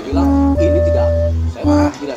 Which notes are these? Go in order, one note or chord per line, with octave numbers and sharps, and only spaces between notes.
D#2 C#4
E2 D5
F2 D4